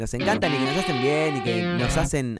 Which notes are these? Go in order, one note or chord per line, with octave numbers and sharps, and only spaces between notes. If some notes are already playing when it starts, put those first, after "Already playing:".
G#2 F#3
C4 G4
F#4 G4
F3
C#3 F3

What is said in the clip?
nos encantan y que nos hacen bien y que nos hacen